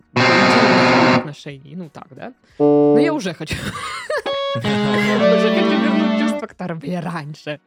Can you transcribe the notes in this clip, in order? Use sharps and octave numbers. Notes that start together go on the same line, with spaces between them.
B2 C4
D3
C#5
G#3
F#3 A3 D5
G3 E4 G4
D4